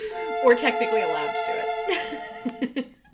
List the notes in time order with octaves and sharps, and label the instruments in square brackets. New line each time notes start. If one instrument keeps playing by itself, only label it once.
[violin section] A4 F5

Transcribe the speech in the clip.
Or technically allowed to do it.